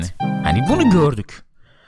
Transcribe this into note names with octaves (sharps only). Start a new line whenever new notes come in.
C3 D#3 G3 C4 G5
G5
G5
G2 D#3 A#3 D#4 A5
A#5